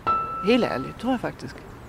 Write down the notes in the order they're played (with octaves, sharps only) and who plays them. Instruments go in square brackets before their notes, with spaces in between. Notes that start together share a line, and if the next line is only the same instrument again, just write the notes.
[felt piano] E6